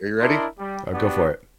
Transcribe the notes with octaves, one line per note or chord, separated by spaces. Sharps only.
D4 E4 A#4 D#5 C6
G3
B3 D4 F#4 G4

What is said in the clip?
Are you ready? I'll go for it.